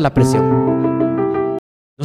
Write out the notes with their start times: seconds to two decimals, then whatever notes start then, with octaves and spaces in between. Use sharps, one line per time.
0.17 C3
0.33 A4
0.51 C3
0.67 E4
0.84 E4
1.00 E4
1.18 G4
1.34 G4